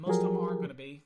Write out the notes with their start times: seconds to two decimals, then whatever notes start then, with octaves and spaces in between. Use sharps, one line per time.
0.06 F3 F#3 G4 G#4 A#4